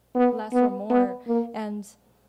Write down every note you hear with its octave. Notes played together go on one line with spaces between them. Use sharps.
B3
B3
B3
A#3